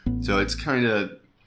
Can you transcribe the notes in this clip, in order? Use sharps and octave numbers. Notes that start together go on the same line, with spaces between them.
A1 A2 B3